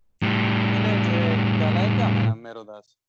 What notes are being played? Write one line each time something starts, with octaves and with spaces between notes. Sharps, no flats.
A2 G3